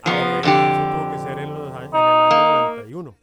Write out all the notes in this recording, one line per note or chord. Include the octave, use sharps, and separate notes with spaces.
F3 B3
F2 D3 G4
D#4
A#3